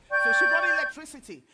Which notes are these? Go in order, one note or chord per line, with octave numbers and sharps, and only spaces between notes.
D5 G5 C#6 G6